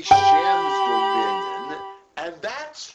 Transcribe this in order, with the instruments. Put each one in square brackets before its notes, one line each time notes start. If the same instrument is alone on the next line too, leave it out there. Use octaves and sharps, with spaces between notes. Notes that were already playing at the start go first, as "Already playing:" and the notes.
[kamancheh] G4 B5 [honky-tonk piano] G5